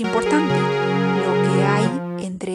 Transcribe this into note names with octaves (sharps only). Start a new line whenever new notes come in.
F#3 A#4
G#4
C#3 G#4
G#4
C#3
F#3
F3